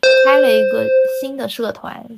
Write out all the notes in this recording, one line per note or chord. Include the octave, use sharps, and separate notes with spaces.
C5